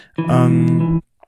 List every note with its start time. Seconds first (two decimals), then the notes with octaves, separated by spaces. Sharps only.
0.18 E3
0.49 G#2
0.80 E3